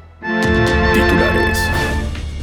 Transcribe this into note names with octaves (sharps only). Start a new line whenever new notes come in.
F3 A3 A5